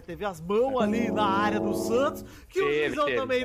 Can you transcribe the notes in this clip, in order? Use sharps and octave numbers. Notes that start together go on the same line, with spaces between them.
F#2 A2 G#3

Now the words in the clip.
Teve as mãos ali na área do Santos, que o Teve, Juizão teve, também é